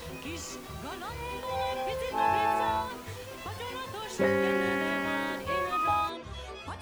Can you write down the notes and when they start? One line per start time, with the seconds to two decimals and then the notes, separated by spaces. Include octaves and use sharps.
1.45 C5 G5
2.13 A2 A3 G#5 A5
4.19 G3 C#4 C5 A#6
5.47 C#5
5.72 D#6
5.87 G#5